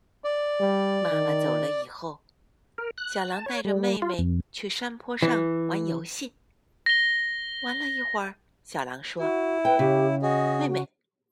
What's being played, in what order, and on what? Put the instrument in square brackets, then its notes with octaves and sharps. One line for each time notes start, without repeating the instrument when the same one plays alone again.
[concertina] D5
[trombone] G3
D#3
[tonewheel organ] A#4
F#6
A5
C#5
G3
F4
F2
[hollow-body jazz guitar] E3
[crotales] A#6 G7
[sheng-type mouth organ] E4 [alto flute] F#4
[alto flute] B4 [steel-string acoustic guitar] G5
[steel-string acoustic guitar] C#3 [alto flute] G4
[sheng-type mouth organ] F#4 G#4 [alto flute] D#5
[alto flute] F#4